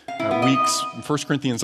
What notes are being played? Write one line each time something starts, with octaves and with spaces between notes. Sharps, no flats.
F5
E4
B3
D#5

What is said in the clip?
uh, weeks, 1 Corinthians